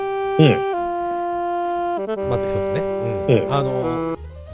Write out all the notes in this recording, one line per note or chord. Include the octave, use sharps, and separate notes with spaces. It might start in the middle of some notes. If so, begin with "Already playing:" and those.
Already playing: G4
F4
G3
A3
G3
E3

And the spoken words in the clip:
オン。うん、まず一つね。うん。うんあのー